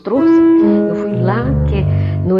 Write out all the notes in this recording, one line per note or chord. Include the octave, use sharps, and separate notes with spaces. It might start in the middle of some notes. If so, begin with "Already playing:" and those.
E4
G#3
B2
D2
G1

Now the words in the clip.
trouxe, eu fui lá que é no